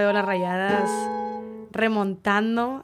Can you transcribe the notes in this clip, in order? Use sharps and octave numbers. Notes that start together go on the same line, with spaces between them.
A#5
A3 G#4 B4 G#5